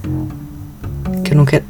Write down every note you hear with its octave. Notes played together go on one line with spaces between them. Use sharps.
F1
D3
C#2
F#3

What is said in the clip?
Que eu não quero.